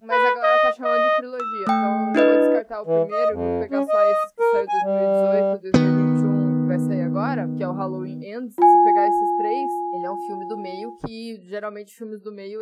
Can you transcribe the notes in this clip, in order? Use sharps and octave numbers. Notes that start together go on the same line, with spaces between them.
B4
D#5
D#5
E6
A3 G5
D4 E4 B4 D#5
E3
D#5
F2
C#4
D#5
A#4
G#5
G3
D#3 B3
F4 G#5